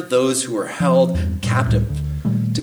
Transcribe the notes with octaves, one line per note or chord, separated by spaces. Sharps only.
F3
E2 G2
G2 A#2
C#2 A2 G3
D2
A#2 D#3 G3 A3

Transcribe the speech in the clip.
those who are held captive. To